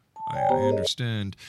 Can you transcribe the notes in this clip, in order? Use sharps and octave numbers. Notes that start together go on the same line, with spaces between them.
A5
C#5 D5 G5 G#5
B3 G4 C5 A#5
G#4 A#4 C#5 D#5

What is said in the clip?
I, I understand.